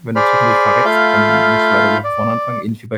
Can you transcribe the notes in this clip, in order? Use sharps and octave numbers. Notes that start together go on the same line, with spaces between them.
G#4 C5 D5 B5 F6
A3 F4 F5 B5 G6
D5